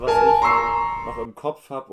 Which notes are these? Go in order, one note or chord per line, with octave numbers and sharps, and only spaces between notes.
A#4 G#5 A5
A#5 C6 C#6 E6 C7